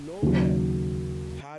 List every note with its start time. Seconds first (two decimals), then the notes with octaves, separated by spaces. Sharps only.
0.22 D#2 C#3 F#3